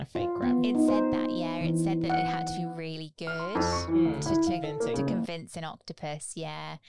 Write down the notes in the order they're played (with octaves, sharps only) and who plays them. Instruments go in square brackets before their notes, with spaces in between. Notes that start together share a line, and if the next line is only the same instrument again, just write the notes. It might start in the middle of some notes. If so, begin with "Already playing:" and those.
[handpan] F4
B3
D#4
C5
E3
F#5
[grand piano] F6
C6
F2
C#6
E3
D2
E4
F5
A4
A#3
C#3
F#1